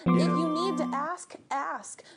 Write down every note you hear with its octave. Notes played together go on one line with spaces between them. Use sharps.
F3 B3 C6 D6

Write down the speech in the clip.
If you need to ask, ask.